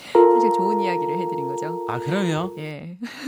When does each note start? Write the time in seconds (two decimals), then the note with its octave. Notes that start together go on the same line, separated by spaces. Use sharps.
0.15 F4 A4 A#4 A#5